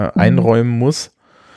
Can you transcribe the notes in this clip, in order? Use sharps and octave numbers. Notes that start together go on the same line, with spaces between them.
F3